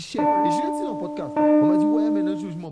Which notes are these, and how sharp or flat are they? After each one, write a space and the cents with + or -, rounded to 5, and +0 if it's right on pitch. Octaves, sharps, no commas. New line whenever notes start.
D4 +20
D4 +45